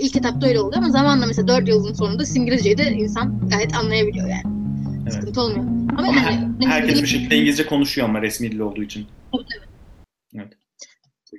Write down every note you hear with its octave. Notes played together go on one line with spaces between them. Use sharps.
F1 B3
C#3
C#4
F1
F1 A#3
C#3
G#3
F1
F#1 F#3
C#3
F#1
G#2 F3
G#1
D#3
G#1
F#3
G#2 F3
A#1 A#3
G#3
A#1
A#2 G#3
A#1 F#3
A#1 D#3
A#2 F3
A#1
F#3
A#1
F#1 G#3
C#3
F#1
G#2
A#1
A#1
B3
F1 A#3
C#3
C#4
B3
F1
G#2 A#3
G#1
B3
G#1
B3
B2 A#3
C#4
B1 B3
A#3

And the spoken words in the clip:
İlk etapta öyle oluyor ama zamanla mesela 4 yılın sonunda Singilizceyi de insan gayet anlayabiliyor yani. Evet. Sıkıntı olmuyor. Ama, Ama yani her- herkes dil- bir şekilde İngilizce konuşuyor ama resmi dil olduğu için. Evet.